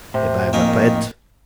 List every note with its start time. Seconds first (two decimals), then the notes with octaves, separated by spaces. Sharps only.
0.14 A2 C3
0.53 F2 D#3 A#3 G#5